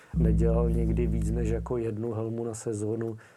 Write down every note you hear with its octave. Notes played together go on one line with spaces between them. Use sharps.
B1 E3